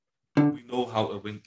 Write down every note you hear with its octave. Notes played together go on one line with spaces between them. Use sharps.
D3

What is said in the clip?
we know how to win.